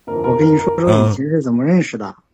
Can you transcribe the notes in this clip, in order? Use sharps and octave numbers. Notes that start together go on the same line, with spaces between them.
G1 F2 E3 A#4
A#4
A#4
A#4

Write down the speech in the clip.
我跟你说说嗯以前是怎么认识的，